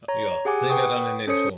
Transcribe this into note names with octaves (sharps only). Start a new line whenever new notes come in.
C#5 A#5
G4 G#4 F#5 G#5 D6
B4 F#5 G5 C#6 D#6
C#4 A4 C5 C#5 D#6 C#7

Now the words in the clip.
Ja, sehen wir dann in den Show